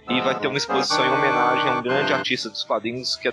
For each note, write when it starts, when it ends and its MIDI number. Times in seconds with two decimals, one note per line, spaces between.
0.08 0.38 38
0.08 0.38 53
0.08 0.38 56
0.08 0.38 59
0.08 0.38 88
0.39 0.52 44
0.39 0.52 56
0.54 0.66 70
0.69 0.83 55
0.69 0.83 58
0.69 0.83 59
0.69 0.83 61
0.69 0.83 68
0.69 0.83 72
0.90 1.79 51
0.90 1.79 62
0.90 1.79 79
0.90 1.79 85
0.90 1.79 86
0.90 1.79 90
1.89 2.22 43
1.89 2.22 48
1.89 2.22 53
1.89 2.22 72
1.89 2.22 84
1.89 2.22 90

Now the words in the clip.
E vai ter uma exposição em homenagem a um grande artista dos quadrinhos que é